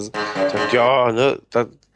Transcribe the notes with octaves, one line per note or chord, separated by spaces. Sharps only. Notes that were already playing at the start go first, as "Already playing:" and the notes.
G#2
F#2
G#2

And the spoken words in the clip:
sagt, ja, ne, da,